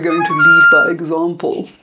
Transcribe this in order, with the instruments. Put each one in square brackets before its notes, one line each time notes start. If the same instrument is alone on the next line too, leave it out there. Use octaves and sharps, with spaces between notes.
[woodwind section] D#6
G#5
C#6
F6